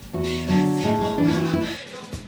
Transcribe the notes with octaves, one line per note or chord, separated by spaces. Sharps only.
E2 F#4
D3 F#3
A2 G#3
G#3
E3 D4
E4
F#4
E4